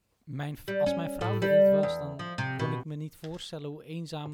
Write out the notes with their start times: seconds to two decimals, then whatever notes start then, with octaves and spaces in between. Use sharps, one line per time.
0.68 G3
0.86 C#4
1.21 A2
1.42 G3
1.83 E2
2.19 F3
2.38 C3
2.59 B2